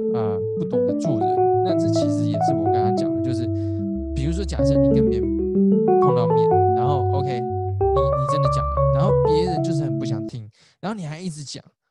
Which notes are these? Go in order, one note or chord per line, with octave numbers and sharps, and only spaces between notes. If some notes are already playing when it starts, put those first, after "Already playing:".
Already playing: A3 A4
F#3
F#3
A2
F#3
F#3 B3 B4
A3 D4 D5
F#3 E4 E5
A2 F#4 F#5
A2 F#4 F#5
A2
E3 E4 E5
A2
E5
A2 D4 D5
E3
A2 E5
F#5
A2 E4 E5
G2 F#4 F#5
G3
D3 E4 E5
G2
G2
G2
G2
G3
C#2
C#2
C#2
C#2
C#3 C#4 C#5
C#2 C#4 C#5
G3 A3 A4
C#2 F#4
G3 E4
G3 F#4
G3 G4
E3 A3 A4
G3 F#4 F#5
E3 C#6
B4 B5
E3
A4 A5
E3
G2 F#4 F#5
A3
G2
G2
F#3
A3
G2
G2
C#2 G4 G5
C#3 C#5 C#6
C#3 D5 D6
C#3 C#5 C#6
C#2 D5 D6
C#2
C#3 C#5 C#6
C#3
D2 B4 B5
F#3 A4 A5
C#3
F#5
C#3 E4 E5
C#3
A3